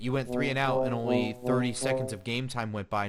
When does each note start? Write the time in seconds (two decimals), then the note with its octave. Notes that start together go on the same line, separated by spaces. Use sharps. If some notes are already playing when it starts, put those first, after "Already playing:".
0.28 B2
0.67 C3
1.04 B2
1.44 B2
1.82 C3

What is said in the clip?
You went three and out, and only 30 seconds of game time went by.